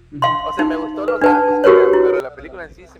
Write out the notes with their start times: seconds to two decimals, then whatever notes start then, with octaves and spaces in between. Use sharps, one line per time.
0.22 F5 C6
0.59 D#4
1.08 B4
1.21 D4 B4 A5
1.64 F#4 G4 A#4 B4 C#5
1.93 E4